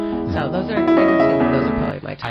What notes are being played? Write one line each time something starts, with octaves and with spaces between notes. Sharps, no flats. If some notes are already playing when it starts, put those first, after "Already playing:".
Already playing: G#3 E4
E2
D#3
E2
F#3 E4
E4
C#4 D#5
D#5
C#3 E5
E2
A3